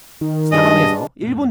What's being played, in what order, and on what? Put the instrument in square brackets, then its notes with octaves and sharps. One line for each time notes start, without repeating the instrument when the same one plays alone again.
[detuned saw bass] D#3
[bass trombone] G2 [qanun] G#3 D4 F4 [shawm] D#5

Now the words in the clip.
4강에서 일본 음.